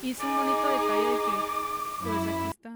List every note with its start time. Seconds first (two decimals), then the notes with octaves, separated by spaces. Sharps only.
0.20 D#4 G#4 D6
2.00 F#2 E4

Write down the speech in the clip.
y Hizo un bonito detalle de que, pues, aquí está.